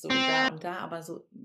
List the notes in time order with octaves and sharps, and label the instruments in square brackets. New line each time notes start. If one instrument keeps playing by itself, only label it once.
[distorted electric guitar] C4